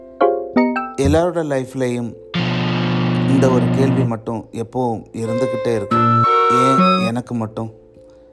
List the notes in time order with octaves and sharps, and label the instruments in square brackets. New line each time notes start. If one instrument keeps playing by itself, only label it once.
[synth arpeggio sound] F4 G4 G#4 C5 C#5 F5
B3 G4 D#5 A#5 C#7
G5 E6
F2
[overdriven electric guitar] B2 F3
[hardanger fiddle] C5
[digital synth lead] A#2 [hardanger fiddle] D4 [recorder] E6
[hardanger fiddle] F#4 A#4 [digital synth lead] C#6
[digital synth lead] F#3 [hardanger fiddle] C#5 D#6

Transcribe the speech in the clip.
எல்லாரோட லைஃப்லேயும் இந்த ஒரு கேள்வி மட்டும் எப்போவும் இருந்துக்கிட்டே இருக்கும். ஏன் எனக்கு மட்டும்?